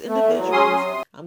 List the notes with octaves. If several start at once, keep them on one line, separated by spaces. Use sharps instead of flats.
A3
E2
F#3
C#4 C6 D#6
F#3
C3